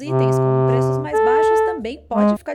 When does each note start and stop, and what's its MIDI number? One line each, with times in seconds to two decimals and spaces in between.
0.04 1.04 48
1.13 1.77 69
2.13 2.31 56